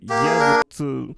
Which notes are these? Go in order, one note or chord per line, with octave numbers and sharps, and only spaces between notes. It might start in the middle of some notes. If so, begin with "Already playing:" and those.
A#3 G4
G#4
D4 A#4